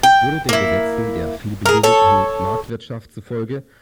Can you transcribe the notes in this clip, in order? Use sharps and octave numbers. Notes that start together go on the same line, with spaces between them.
G5
A#3 E4
G#4 A#4
A4 C#5